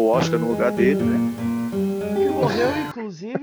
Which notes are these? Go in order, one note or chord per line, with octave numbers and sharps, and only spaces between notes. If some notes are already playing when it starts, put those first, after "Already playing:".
E3
G#3
G3
A#2
A#2
G3
G#3
G4
D#4
F4
D3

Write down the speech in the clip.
o Oscar no lugar dele, né? Que morreu, inclusive,